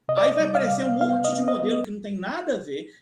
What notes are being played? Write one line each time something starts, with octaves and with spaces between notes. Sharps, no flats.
C3 D#5
D5
D#5
G3
F5
C3
B3 F5
D#5
B3
D#5
B3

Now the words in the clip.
Aí vai aparecer um monte de modelo que não tem nada a ver.